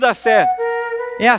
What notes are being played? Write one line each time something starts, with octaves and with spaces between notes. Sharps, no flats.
F#5
A#4
B4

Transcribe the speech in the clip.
da fé? É a